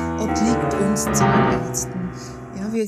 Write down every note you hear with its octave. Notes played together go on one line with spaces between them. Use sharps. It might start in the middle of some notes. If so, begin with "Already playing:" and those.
Already playing: E2 E3
D#2 D#3
D3
C#3
D2 D3
C#2 C#3
C2 C3
B1 B2
B2